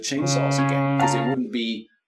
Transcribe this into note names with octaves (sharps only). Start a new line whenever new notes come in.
C#3
C#4
F5 A5 A#5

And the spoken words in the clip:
chainsaws again because it wouldn't be